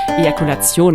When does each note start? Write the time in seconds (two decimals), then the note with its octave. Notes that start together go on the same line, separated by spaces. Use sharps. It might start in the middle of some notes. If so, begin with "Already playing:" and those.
Already playing: G5
0.08 D4
0.23 B3
0.37 G2
0.52 D3